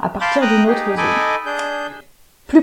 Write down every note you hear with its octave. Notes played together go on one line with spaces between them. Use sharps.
F5 A5 B5 C6 D6 G6
G5 A#5 D#6 F#6
D#4 G4 G#4
D#4 A4 D#5 G#5 B5 D6
D4 G#4 G6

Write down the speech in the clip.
à partir d'une autre zone? Plus